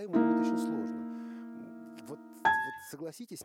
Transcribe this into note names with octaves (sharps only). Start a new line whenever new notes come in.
A#3 D#4 E4
A5 G#6